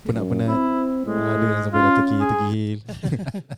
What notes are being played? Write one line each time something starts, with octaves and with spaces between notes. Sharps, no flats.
F#2
C4 E4
A2 G#3
C#4 F4
G#4